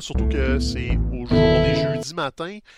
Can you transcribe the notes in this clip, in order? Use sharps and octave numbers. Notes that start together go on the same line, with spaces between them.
D1 C2 A2
B3
A1
G1 E2 B2 D#3 B3 E4 A4
C#3